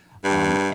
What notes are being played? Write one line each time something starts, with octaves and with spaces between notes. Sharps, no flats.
G2